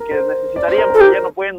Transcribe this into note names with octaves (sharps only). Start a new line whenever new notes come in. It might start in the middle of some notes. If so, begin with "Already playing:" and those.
Already playing: A#4
C5
D5
C5
A#4
A#4
A4
G4 A#4